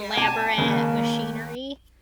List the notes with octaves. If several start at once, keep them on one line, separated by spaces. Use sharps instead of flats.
G#5 A5 D6
D#2 C#3 A#3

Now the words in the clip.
elaborate machinery.